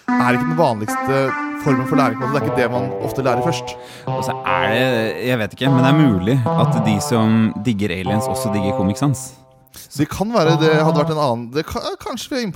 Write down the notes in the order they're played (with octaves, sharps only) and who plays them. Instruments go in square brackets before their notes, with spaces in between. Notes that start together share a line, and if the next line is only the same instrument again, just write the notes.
[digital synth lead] B3
C4
D4
C4
C4
A3
A2
B2
G2
A2
B2
C3
C3
E3
E3
D3
C3
D3
C3
D3
E3
E3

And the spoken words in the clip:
er ikke den vanligste formen for læring. på en måte. Det er ikke det man ofte lærer først. Og så er det, jeg vet ikke, men det er mulig at de som digger aliens, også digger Comic Sans. Så det kan være det hadde vært en annen det kan, Kanskje vi er inne